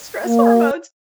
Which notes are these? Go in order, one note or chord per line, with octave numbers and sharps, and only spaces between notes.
A#3